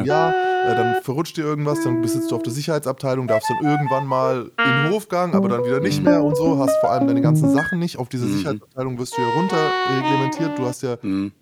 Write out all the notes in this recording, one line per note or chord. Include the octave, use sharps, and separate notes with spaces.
F#4
E4
E5
A5
F#5
A5
B5
A#4
A#3
G3
B4
D3
D4
B4
C#4
D#5
F5
C#4
D#3
C#4
G#6
A#4
F#4
D#4
D4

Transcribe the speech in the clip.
ein Jahr, äh, dann verrutscht dir irgendwas, dann besitzt du auf der Sicherheitsabteilung, darfst dann irgendwann mal in Hofgang, aber dann wieder nicht mhm. mehr und so, hast vor allem deine ganzen Sachen nicht. Auf diese mhm. Sicherheitsabteilung wirst du ja runterreglementiert, du hast ja mhm.